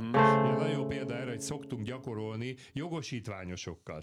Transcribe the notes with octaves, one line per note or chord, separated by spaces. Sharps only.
C#3 A3 C5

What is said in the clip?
Uh-huh. Ugye nagyon jó példa erre, hogy szoktunk gyakorolni jogosítványosokkal.